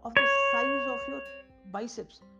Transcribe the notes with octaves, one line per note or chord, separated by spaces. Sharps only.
C#5